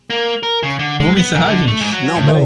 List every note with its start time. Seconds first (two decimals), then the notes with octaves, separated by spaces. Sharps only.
0.10 A#3
0.43 A#4
0.63 C#3
0.79 D3
1.00 G#3
1.17 B3
1.35 A#2
1.49 D3
1.68 A3
1.81 G#2
1.93 F#3
2.15 A2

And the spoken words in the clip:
Vamos encerrar, gente? Não, peraí.